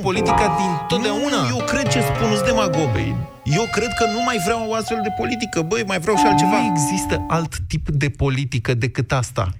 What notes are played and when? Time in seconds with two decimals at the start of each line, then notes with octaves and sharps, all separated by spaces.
0.14 D#1 F3 A4 D7
0.28 F5 G#5 A#5 B5 D6 D#6
1.59 D4
1.86 C#3
2.15 C3
2.74 C#4
3.51 F5
4.88 F#5
6.13 D4 F#5 A5